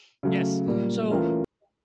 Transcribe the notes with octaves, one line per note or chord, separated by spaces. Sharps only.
C#3 F#3 A3
A#2 G3 A#3
E3 A3 C#4 F4 A#4